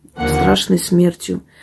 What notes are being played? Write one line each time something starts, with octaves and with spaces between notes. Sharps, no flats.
D#2 D3 F3 A#3 F#5